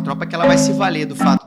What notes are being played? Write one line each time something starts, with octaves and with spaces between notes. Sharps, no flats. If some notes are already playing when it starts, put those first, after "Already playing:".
Already playing: E3 G#3 C4
D#3 G#3 C4 C#5
F#3 A#3 C#4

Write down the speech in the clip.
tropa que ela vai se valer do fato